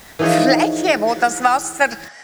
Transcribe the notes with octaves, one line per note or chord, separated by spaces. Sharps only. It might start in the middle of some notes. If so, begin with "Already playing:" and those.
E3 F3 D#4 G#4 C#5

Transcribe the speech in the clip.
Fläche, wo das Wasser